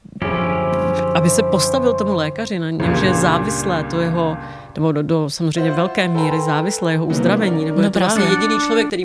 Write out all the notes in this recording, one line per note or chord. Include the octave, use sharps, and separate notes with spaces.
F#2 D3 F3 C#4 E4 G4 G#4 C5
C#2 G2 A#2
E4 F4 C5 F#5
A4 B4 G5 G#5 A#5 C6
C3 D#3 E3 F#3 A#3 B3
C#4 A#4 D5
D4 D5 F#5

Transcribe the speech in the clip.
aby se postavil tomu lékaři, na něm, že je závislé to jeho, nebo do, do samozřejmě velké míry závislé jeho uzdravení, nebo no je to vlastně jediný člověk, který